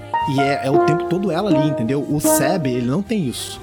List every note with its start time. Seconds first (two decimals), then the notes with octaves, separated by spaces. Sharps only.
0.14 A#5
0.38 F5
0.74 F4
1.50 D#4
2.24 D#4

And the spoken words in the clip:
e é, é o tempo todo ela ali, entendeu? O Seb, ele não tem isso.